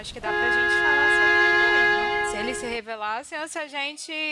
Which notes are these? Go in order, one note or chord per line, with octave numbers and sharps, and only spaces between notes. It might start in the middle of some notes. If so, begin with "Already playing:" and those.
F4 G#4